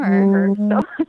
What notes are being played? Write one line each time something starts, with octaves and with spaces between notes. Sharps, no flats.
G3
G#3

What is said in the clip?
that to her. So